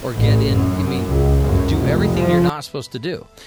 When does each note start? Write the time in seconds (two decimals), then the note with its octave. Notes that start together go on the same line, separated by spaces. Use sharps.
0.15 A1
0.49 F#2
1.07 C#2
1.41 F#2
1.79 F1
2.14 F3